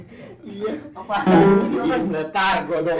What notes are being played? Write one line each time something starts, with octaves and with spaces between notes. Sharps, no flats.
F#3
E3
G3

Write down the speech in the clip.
Iya. Apaan sih Itu kan bener kargo dong.